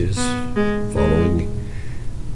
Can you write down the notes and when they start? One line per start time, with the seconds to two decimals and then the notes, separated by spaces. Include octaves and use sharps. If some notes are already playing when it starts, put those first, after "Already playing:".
0.17 B3
0.56 G#3
0.96 G#3